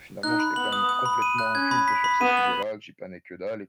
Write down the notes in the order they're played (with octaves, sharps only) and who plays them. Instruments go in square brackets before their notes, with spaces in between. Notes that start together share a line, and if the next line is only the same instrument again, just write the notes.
[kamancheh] D#4 [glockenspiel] F#6
[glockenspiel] B5
[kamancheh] B3 [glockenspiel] F#7
[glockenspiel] D#6
D#6
B5
D#7
F#6
[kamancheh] C#4 [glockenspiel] G#6
[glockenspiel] B5
B6
B5
[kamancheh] B3 [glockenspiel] D#7
[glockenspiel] F#7